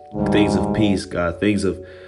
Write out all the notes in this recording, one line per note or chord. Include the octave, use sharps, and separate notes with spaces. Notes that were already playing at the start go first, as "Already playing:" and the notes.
D2 G#2 G3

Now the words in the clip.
things of peace, God, things of